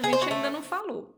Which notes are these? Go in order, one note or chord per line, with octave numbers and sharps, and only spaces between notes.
G#4
C5
F#4
A3